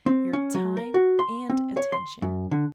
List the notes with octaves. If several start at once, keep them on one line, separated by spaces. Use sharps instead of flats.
C4
C#4
F#3
A#4
F#4
C6
C4
C#5
C6
F#2
D3